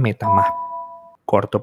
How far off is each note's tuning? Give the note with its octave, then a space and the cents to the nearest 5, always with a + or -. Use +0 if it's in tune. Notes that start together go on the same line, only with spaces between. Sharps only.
E5 +45 B5 +0